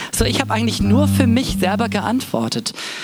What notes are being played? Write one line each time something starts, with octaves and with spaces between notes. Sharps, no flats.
G#2
G#2
G2
G2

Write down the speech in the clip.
So, ich habe eigentlich nur für mich selber geantwortet.